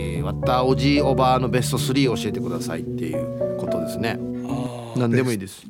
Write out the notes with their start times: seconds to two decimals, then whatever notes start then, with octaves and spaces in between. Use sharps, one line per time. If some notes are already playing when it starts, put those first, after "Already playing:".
Already playing: D2 B4
0.16 D3
0.43 D3 C#5
0.70 D2
0.96 F#3 D5
1.25 F#3
1.51 D2
1.78 D3
2.05 A#3
2.32 B2
2.60 A#3
2.86 B2
3.13 B2 C#5
3.40 F#3 D5
3.67 A#3 E5
3.94 B2
4.21 B3
4.49 C#3